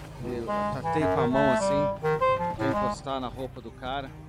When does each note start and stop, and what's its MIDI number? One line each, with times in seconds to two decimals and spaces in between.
0.18 0.40 37
0.48 0.71 56
0.84 0.99 52
1.00 1.14 42
1.16 1.26 51
1.32 1.60 57
1.60 1.90 55
2.03 2.15 51
2.21 2.34 72
2.40 2.51 53
2.57 2.72 45
2.74 2.92 56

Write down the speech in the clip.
Eu tatei com a mão assim, pra encostar na roupa do cara.